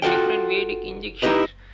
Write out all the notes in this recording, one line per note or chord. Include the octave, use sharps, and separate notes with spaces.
F4 F#4 A4 F5 G5
D#4 E4 G4 B4 D#5